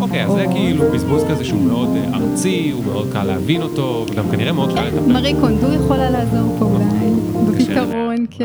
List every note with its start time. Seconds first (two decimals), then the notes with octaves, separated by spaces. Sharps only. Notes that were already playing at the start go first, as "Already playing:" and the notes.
Already playing: C3
0.11 F3 C4
0.28 C3
0.45 F3 C4
0.63 F2
0.79 D#3 A#3 D#4 A#4
0.96 F2
1.14 D#3 A#3 D#4 A#4
1.31 C3
1.48 F3 G#3
1.65 C3
1.83 F3 G#3
2.00 C3
2.17 G3 D4 G4 A#4
2.34 C3
2.52 G3 D4 G4 A#4
2.69 C3
2.86 G3 C4 G4 A#4
3.04 C3
3.21 G3 C4 G4 A#4
3.38 D#3
3.55 A#3 F4 A#4
3.72 D#3
3.89 A#3 F4 A#4
4.06 G2
4.24 F3 G#3 C4 G4
4.41 G2
4.59 F3 G#3 C4 G4
4.76 D#2
4.92 D#3 A#3 D4 G4
5.10 D#2
5.27 D#3 A#3 D4 G4
5.45 D2
5.61 C3 F3 C4
5.79 D2
5.96 C3 F3 C4
6.13 A#2
6.30 F3 A#3 D4 G#4
6.48 A#2
6.65 F3 A#3 D4 G#4
6.82 G#2
7.00 F3 A#3 F4 A#4
7.17 G#2
7.34 F3 A#3 F4 A#4
7.51 D#3
7.68 G3 D4 G#4